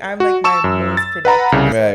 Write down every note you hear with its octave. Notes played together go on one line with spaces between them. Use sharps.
F#4
A5 C#6 E6 E7
F#2
A6
B4 F#5 A#5 B5
C2 C#3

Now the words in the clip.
I'm like my most productive. Right,